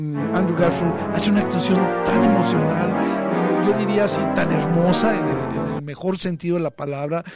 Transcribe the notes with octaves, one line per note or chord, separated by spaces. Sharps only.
G#2 E3 A3
F2 C#3 F#3 A3 C#4
G2 E3 G#3
A2 F#3 B3
F3 A#3 D4 G4 A#4
A#2 F#3 A#3 C#4 F4
G2 D#3 G#3 B3
D#3 G3 A#3 C#4 E4
F3 G#3 B3 D#4 G4
C3 F3 A3
G2 D#3 G3 C4 E4
F2 D3 G3 B3
D#3 F#3 A#3 D#4 G4
E2 C3 E3 A3